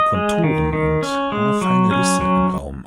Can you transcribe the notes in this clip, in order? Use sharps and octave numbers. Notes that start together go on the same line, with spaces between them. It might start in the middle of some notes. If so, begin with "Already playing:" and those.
Already playing: D#5
G#3
D#3
D#3
C#4
G#3
F#3
C#4
F#3